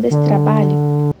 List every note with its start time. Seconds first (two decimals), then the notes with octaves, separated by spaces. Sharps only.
0.11 D3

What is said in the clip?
desse trabalho?